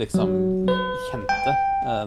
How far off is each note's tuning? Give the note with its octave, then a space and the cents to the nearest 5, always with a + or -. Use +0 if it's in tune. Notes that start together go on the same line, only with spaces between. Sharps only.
F#3 +15
B4 +40
G5 +5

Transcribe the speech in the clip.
liksom kjente uh,